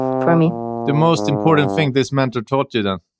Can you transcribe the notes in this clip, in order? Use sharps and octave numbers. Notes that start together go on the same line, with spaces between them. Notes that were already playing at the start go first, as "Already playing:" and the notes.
Already playing: C3
A#2
G#2
G2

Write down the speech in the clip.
for me. The most important thing this mentor taught you then,